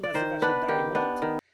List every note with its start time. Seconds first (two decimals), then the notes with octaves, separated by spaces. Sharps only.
0.03 D5
0.14 D#3 C5
0.42 B3 D4 B4
0.68 D#3 G4
0.95 B3 D4
1.22 D#3